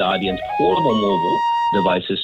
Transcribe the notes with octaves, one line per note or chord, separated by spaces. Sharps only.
F#5
D#5
F#5
G#5
A#5
C#6
A#5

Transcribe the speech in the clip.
Adyen's portable mobile devices